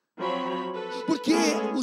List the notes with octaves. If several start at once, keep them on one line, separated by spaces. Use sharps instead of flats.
F3 F#3 C4 C#5 B5
A4 B4
G#3 A3 B3 C#4 G#4 A4